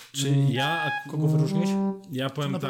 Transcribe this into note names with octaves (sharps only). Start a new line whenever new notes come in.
C#3
G#5
D#3
G3